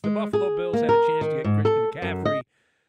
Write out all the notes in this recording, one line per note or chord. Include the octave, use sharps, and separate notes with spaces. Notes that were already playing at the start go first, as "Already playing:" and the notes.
G#3
G#4
A#3
A#4
D#3
G#2
A4
F#2
D#5